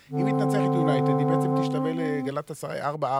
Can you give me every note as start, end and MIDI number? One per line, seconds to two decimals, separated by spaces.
0.10 1.84 50
0.10 2.27 60